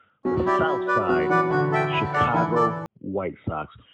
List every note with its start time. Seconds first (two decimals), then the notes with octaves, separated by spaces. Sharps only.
0.25 F#3 C#4
0.46 E4 G4 D5
0.66 E4
0.87 B4 D5
1.08 F#3 F#4
1.30 E3 B4 D5 F#5
1.50 D3 F#4
1.72 A4 E5 G5
1.92 E4
2.13 A4 D5 F#5
2.34 E3 E4
2.55 A4 D5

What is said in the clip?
the South Side Chicago White Sox.